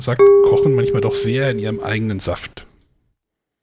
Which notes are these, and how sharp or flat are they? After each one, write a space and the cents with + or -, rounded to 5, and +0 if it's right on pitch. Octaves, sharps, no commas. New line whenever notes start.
G4 +35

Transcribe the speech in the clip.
sagt, kochen manchmal doch sehr in ihrem eigenen Saft.